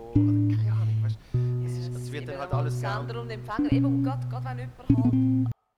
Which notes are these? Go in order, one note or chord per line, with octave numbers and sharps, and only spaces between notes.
A2 D4
B2
B2
D4
B2 C#4
A#2 C#4
C4
B3
C4